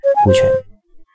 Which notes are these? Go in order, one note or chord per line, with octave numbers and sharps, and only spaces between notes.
C#5
G#5
C5